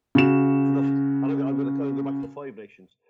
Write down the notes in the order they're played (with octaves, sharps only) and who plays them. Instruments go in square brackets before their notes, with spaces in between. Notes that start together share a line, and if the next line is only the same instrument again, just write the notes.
[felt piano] C#3 F#4 E7